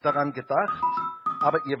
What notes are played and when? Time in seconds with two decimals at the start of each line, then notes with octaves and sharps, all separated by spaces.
0.09 E6
0.68 D#6
0.83 B5
0.97 E6
1.26 D#6
1.41 D#6